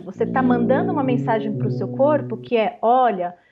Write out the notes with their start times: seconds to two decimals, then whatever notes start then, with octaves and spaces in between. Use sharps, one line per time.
0.16 A#1
1.02 C#3
1.52 B2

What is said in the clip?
Você está mandando uma mensagem para o seu corpo que é: olha,